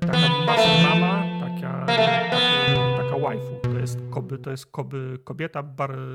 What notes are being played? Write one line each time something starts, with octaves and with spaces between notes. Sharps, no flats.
F3
E3 B3
A#3
A3
F3
E3
F3
A#3
A3
A#3
B3
C#3
C3
B2